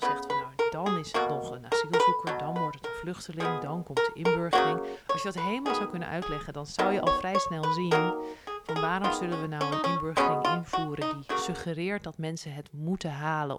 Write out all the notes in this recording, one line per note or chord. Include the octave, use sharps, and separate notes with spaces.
C#3 G#3 B3 B4
B4
A#4
G#4
B2 A#3 F#4
A#4
A#4
B4
B2 F#3
B4
A#4
F3 G#3 B3 G#4
A#4
A#4
C#3 F#3 A#3 F#4
C#5
B4
D#3 F#3 B3 G#4
G#4
D#3 F#3 B3 A#4
C#5
C#5
B4
D#3 F#3 A#3 A#4
G#4
A#4
G#4
D#3 G#3 B3 F4
C#4
C#4
D#4
C#4
B2 G#3 B3 C#4
F4
F#4
D#4
C#3 F#3 A#3 F#4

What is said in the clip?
zegt van nou, dan is het nog een asielzoeker, dan wordt het een vluchteling, dan komt de inburgering. Als je dat helemaal zou kunnen uitleggen, dan zou je al vrij snel zien van waarom zullen we nou een inburgering invoeren die suggereert dat mensen het moeten halen